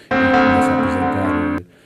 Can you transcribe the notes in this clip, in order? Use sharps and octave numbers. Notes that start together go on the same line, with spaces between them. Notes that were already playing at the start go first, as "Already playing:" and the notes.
D2 C4
D2
D2
D2
D3
D2